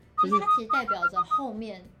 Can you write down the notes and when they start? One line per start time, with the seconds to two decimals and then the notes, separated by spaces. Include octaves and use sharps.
0.18 D#6
0.32 D6
0.46 D#6
0.70 D#6
0.74 F6
0.88 F6
1.02 F6
1.16 D#6
1.31 D#6